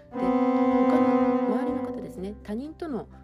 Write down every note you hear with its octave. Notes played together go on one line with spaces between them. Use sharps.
B3 C4